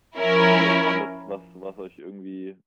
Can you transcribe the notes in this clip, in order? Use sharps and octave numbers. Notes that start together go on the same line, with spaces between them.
F3 C#4 E4 A#4